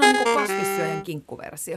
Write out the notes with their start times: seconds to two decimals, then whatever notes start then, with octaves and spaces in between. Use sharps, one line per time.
0.02 G#4
0.14 G#4
0.25 A#3
0.37 G#3
0.48 G3